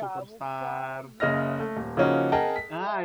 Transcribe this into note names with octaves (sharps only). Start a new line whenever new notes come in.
F#1 C#3 D#5 F6 A#6
A3
D#1
C#3 F3 A#3 C#4 D#4 F#4
G#4 A#4 D#5 F#5 G5 A5
B6